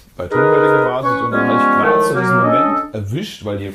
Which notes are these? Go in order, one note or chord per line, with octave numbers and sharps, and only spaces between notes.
D#4 G#4 A#4 B4
C#4 B4 C#6
F3 G3 G#3 B3 C#4
A2 D#3 F3 G#3 A3
F#3 A#3
C#4 D4 A4 D#5